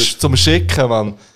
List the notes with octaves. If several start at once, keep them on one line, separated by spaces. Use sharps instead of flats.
F#2
F2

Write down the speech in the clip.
zum Schicken, Mann.